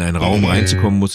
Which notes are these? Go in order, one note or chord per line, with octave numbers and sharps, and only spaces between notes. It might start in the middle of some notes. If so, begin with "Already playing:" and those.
A2
G2
A#2
F#2